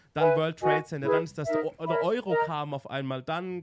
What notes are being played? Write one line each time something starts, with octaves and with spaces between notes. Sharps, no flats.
B4 E5 G#5
F#4 A#4 D#5 G#5
E4 G#4 B4
D#4 A#4 E5
A#4 C#5 E5 B5
A#4 D#5 A#5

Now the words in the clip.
Dann World Trade Center, dann ist das, der Eu- der Euro kam auf einmal, dann